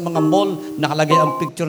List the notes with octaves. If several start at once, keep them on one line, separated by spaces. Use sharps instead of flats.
D#4 G4 A#4 C#6
C#4 F4 C5 C6
G#5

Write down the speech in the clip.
mga mall, nakalagay ang picture